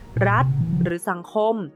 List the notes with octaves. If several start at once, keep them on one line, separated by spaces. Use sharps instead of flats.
A#2
C3
C#3
E3
F3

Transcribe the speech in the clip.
รัฐหรือสังคม